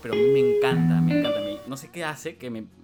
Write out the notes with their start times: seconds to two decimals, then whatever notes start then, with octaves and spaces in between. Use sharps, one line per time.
0.13 G#4
0.71 E2
1.11 D4
1.24 D5